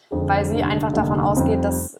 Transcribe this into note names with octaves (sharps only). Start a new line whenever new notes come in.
F2 D3 G#3
F1 D#2 D3 G3
F1 D#2 D3 G3
F1 F2 C3 G3 C4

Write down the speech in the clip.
weil sie einfach davon ausgeht, dass.